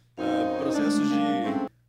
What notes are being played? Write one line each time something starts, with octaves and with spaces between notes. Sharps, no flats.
F#2 C4 D#4 F5
C#4 D#5
G#3 A3 D4
G3 A#4 F5
G#3 A3 C4 C#4 G5